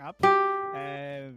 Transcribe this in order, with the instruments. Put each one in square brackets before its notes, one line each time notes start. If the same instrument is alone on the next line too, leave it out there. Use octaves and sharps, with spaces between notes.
[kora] G4